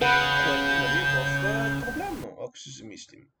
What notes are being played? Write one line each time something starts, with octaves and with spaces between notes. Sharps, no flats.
C#3 B4 F#5 G6